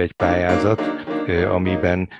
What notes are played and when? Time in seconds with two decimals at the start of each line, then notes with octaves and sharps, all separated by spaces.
0.20 D#3 F#3 A#3 D4
0.49 D#3 F#3 A#3 D4
0.78 D#3 F#3 A#3 D4
1.07 D#3 F#3 A#3 D4
1.36 F#3 A#3 D#4
1.65 F#3 A#3 D#4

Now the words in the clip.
egy pályázat, amiben